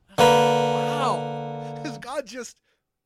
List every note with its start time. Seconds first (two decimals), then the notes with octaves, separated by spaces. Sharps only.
0.18 D3 A#3 B4